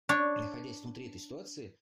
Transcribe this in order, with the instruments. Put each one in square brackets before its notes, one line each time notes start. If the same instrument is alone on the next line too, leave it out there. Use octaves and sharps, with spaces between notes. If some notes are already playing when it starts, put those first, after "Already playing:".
[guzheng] D4 C#5